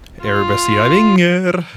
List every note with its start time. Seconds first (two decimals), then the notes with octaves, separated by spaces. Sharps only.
0.24 F4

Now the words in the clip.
Airbus gir deg vinger,